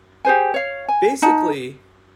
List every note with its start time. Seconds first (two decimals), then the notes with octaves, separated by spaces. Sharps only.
0.25 G4 G#4 C5 G#5
0.54 C#5 F5
0.88 G#5
1.22 D#4 F#5 A5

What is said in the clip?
basically